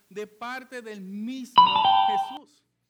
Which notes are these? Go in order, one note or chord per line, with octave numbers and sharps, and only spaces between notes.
B5
A#5
A5
G5